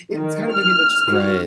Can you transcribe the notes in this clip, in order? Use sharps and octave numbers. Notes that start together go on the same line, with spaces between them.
D#3
F6
F#4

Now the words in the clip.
It's kind of movie that just made Right.